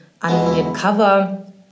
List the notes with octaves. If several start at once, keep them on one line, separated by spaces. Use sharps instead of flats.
E2 B2 G#3 B3 D4
E4